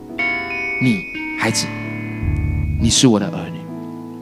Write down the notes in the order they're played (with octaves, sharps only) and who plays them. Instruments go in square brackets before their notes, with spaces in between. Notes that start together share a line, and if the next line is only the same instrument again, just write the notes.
[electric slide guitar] G4 F5 [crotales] C#7
[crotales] D#7
[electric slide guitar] D#4
A2 D4
[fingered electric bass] F#1 D2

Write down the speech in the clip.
：“你孩子，你是我的儿女。